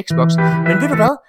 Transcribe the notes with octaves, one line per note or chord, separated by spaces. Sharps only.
E3
G4 B4
E3
B4 E5
E3 A4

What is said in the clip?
Xbox. Men ved du hvad?